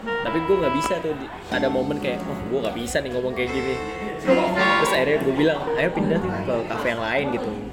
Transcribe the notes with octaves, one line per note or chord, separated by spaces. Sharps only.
A#4
E4
E4
G#3 A#3 D4 F#4 A4 F#5
F3 F#3 C#4
A4 C5
F#3 F4
D3 A3 F4 G4 C#5
A#4
E3 G3 G#3 A#3
G2 F#3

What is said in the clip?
tapi gue nggak bisa tuh ada momen kayak oh gue nggak bisa nih ngomong kayak gini terus akhirnya gue bilang ayo pindah tuh ke kafe yang lain gitu